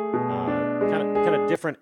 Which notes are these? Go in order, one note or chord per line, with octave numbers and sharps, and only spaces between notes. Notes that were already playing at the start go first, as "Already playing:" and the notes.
Already playing: A3 G#4
B2
D4
G#3
G#4